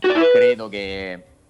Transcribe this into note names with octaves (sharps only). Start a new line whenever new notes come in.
F#4
D5
E4
B4